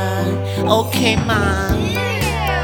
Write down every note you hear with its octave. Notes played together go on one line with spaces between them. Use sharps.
F3 C4 G4
G2 E3 G3 C4
G2 E3 G3 C4
E2 B2 A3 E4
E2 B2 A3 E4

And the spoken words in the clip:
OK 吗？